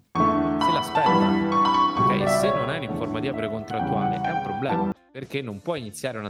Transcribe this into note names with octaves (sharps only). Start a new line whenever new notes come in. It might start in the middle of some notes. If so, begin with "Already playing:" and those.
E2 D3 A3 C#6
B5
A5
G2 E3 G3 B3 B5
C#6
B5
C#6
C#2 B2 G3 C#6
D5
E5
D5
C#5
E2 D3 A3
E5
F#5
E2 C#3 G3 G5
F#5
G5
E3 G3 B3 A5